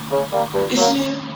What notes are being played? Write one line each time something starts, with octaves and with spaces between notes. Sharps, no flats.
C#3
G3 A#3
G2
F#3 A#3